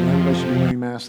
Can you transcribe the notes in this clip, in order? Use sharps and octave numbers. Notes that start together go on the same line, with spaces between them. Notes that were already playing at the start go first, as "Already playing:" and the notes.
Already playing: F2 C3 F3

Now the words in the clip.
and everybody should be wearing masks.